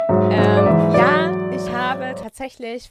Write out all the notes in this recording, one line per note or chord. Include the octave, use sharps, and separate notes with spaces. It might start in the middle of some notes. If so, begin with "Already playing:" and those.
Already playing: E5
G#2 F#3
G#2 F#3
D5
G#2 E3 E5
F#3 D5